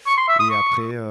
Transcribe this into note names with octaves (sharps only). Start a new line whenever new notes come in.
C#6
C6
E5
D#6
C#6